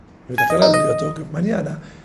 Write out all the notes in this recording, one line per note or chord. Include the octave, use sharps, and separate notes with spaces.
G#5
D#5
D#4
D#5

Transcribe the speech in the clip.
Me estás cargando, le digo, tengo que mañana.